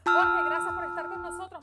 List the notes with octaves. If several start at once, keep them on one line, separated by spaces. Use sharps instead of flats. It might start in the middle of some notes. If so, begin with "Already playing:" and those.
F4 A5 E6 F6